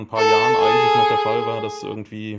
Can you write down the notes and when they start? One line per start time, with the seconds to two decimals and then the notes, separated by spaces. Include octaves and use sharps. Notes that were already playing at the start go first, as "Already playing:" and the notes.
0.16 A4
0.59 G#4